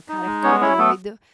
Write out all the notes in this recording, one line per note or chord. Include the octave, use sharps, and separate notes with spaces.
D#4
G#3
B3 C#4 C#5
C#4 E4 C#5
A3 B3 A4